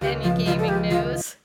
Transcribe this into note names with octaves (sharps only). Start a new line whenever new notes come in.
C#2 G4
F3 F4
C#2 F4
A4
C#2 G4
F3 F4